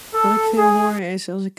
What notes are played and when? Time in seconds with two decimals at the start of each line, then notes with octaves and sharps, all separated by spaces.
0.11 A4
0.54 G#4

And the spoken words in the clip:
Wat ik veel hoor is als ik.